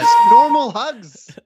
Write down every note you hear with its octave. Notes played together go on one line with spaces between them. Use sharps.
A#5